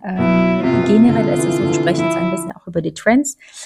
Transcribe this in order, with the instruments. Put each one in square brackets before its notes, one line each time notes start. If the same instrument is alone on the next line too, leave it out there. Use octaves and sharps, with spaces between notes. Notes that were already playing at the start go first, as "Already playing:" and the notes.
[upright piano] B2 [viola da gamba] E4
[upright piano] C3 [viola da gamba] F4
[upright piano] B2
C3
[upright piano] D3 [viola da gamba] F4
[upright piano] E3
D3
E3
[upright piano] F3 [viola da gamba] E4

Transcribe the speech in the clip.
Ähm, generell ist es so, wir sprechen jetzt ein bisschen auch über die Trends.